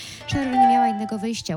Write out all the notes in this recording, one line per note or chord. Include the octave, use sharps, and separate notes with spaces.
D4
F#4
D4
G4
E4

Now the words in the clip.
Scherer nie miała innego wyjścia.